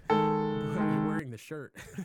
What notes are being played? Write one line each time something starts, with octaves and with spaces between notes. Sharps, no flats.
D#3 G#3 A4
D#3 G#3